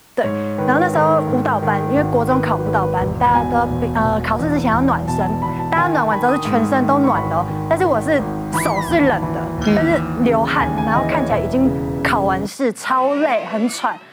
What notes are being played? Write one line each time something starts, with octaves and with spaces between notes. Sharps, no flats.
G#2 C#5
D#3 B4
D#3 A4
G#2
D#3
G#1
D#3 B4
B4
G#1 B4
B4
E1
B2 G#5
E1
E1
E2
E2
B2 A5
A5
E2 B5
A5
D#3 G#5
A5
D#3 B5
D#6
G#2
D#3
C#6
G#1 B5
D#3
D#3
G#1
E3 B5
B5
D#2
A5
E3
D#2
E3
C#3
D#2 G#5
G#5
E3 D#5
C#5
E1 E5
C#3
C#3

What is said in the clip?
对，然后那时候舞蹈班，因为国中考舞蹈班，大家都呃考试之前要暖身，大家暖完之后是全身都暖的哦，但是我是手是冷的，但是流汗，然后看起来已经。考完试超累，很喘，